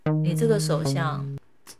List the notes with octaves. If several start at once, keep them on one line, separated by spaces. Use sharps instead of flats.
D#3
C#3